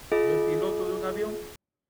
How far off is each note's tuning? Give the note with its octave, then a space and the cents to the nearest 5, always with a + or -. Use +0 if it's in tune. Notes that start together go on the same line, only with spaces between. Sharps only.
F4 +0 G#4 +35 D#5 +20